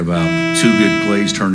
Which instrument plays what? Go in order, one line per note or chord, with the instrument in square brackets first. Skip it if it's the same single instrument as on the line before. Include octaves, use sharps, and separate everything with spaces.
[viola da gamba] E4